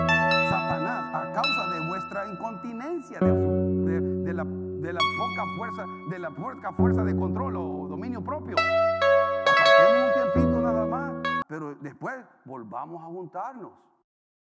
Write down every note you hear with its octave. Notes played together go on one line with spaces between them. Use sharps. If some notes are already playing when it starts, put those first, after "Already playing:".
Already playing: E2 E3 C#5 E5
A5
E6
E6
F#2 F#3
C#6
F#2 F#3
E5
C#5
C#5
E5
C#5
E2 E3
C#5